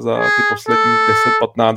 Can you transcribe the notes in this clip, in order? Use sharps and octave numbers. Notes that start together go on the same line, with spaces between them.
G#4
A4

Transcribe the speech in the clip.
za ty posledních 10-15